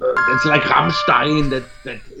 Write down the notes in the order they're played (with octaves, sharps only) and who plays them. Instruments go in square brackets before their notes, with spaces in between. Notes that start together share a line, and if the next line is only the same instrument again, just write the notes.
[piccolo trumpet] D5 [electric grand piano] C6 G#6 [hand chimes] F6